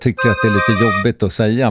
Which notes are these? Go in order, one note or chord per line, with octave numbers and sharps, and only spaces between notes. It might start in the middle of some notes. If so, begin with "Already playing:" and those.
C5 D#6
C5
D#5 D6
D#5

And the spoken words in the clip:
tycker att det är lite jobbigt att säga.